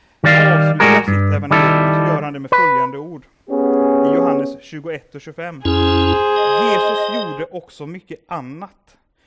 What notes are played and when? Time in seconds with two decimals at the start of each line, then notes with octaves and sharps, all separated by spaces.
0.24 D#3 G3 D5 F5
0.80 A2 G3 G#3 F#4 G#4 A#4
1.08 G2
1.51 D#3 G3 E4 A4
2.52 B4
3.49 B3 C#4 G4 G#4
5.65 F2 C#4 E4 G#4 C5
6.36 D#5